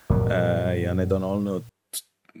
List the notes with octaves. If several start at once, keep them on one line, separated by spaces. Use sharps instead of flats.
F#2 A#2 F#3 G3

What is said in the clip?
äh, ja need on olnud